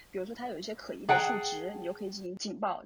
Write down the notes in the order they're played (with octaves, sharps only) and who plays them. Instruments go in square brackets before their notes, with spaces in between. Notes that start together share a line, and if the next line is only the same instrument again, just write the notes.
[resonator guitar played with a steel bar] G#4 F#5 G5 A5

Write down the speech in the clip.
比如说他有一些可疑的数值，你就可以进行警报。